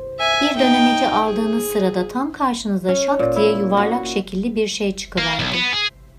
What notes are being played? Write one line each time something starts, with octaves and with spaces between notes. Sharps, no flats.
E5 G#5
D#4 G5
G#4
C#4
A#2
E4
F#4
A#3
B1
B3
G#4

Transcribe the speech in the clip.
bir dönemeci aldığınız sırada tam karşınıza şak diye yuvarlak şekilli bir şey çıkıverdi.